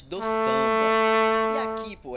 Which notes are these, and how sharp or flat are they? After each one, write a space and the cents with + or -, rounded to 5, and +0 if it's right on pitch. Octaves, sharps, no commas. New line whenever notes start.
A3 +15